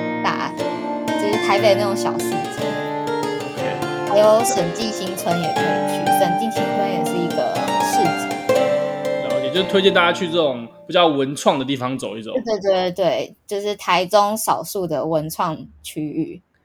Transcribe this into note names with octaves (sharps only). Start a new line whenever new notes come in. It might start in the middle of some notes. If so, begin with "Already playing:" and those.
Already playing: A#2 F3 A#3 D#4
C3 F3 A#3 D4
D#4
F4
A#2 G#3 D4
F4
G4
G#4
D3 G#3 D4
A#4
G#4
G4
F2 D3 F3 C4 G4
F4
D#4
F4
G4
G2 F3 C4 G#4
F4
F4
D#5
F5
G5
D3 G3 D4 G#5
G#5
G5
C3 D#3 G3 A#3 D4
F5
G5
C3 G3 D4 G#5
A#5
G#5
G5
F5
G5
C5
D3 G3 C4 D5
C5
D5
A#2 F3 G#3 D#4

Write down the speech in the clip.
大，就是台北的那种小市集。OK，还有审计新村也可以去，审计新村也是一个市集。了解，就是推荐大家去这种比较文创的地方走一走。对对对对，就是台中少数的文创区域，